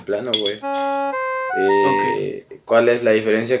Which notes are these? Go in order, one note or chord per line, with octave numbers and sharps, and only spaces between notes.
C#4
C5
F#5
A#5